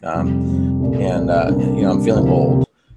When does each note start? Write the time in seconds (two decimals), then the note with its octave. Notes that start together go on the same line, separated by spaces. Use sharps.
0.14 F2 C3 G3
0.47 F2 C3 G3
0.80 C2 A#2 A3
1.15 C2 A#2 A3
1.48 C3 G3 A#3 D4
1.81 C3 G3 A#3 D4
2.14 D2 C3 F3 A#3 E4
2.49 C3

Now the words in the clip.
Um, and uh, you know, I'm feeling old.